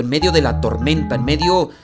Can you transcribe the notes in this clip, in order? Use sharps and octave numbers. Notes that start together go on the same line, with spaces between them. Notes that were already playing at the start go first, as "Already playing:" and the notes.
D#2 G#5
D#3
D#2
D#2
E3
G#3
C3
C#2
A5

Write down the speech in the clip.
en medio de la tormenta, en medio